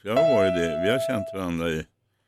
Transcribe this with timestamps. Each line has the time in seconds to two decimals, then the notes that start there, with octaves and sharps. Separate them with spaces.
0.17 E5